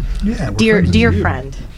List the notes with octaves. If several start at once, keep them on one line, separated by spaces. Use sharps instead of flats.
F#1 F2